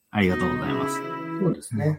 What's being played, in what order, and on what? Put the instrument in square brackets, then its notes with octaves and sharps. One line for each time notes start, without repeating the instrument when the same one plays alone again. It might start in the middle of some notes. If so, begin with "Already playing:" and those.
[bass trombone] B2 [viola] D#4
[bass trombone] C#3 [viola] E4
[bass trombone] E3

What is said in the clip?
ありがとうございます。そうですね。